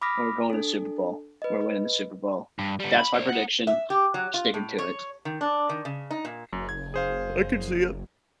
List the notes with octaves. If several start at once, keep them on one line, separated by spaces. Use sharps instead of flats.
B5 D6 D#6 F6 A#6 B6
D4 A4
B4 D#5
G2
G3 B3
B5
C5 D5
A#3 F#5
E5
G4
F#3
F4
A2
C#5
D#3
D4
D#3
C#3
D#4
A#2
F#1 F#2
G#6
G#4 C5 F5